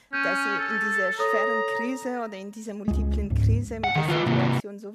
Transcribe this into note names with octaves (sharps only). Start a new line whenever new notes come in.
C#4 G6 D#7
A4
A4 C#5 A#5 D#6
C#2 G#3
C#2 G#2
F#5
D#3
F4 B4
C3 A#3